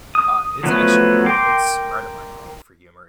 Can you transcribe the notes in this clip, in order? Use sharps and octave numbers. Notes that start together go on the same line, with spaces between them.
D#6
F3 F#3 A3 B3 B4
A#4 G5 C6 D6